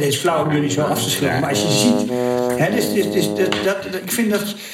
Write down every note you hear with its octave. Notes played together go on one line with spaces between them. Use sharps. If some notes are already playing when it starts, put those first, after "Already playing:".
F#2
G#2
B2
G#2
G#2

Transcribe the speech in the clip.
Deze flauw om jullie zo af te schilderen. Maar als je ziet. Hè, dus, dus, dus dat, dat, dat- ik vind dat,